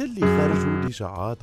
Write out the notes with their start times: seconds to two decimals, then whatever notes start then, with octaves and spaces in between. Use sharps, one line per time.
0.22 F#2 G#4
0.51 F#2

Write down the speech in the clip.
اللي خرجوا الاشاعات